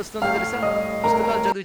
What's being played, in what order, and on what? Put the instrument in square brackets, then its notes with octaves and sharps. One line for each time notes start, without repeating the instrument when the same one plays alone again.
[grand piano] A2 F5 F6
G3 D#5 D#6
A2 A#4 A#5
A#4 A#5